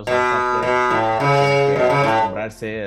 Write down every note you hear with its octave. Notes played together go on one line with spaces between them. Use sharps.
B2
B2
A2
C#3
B2
C#3
A2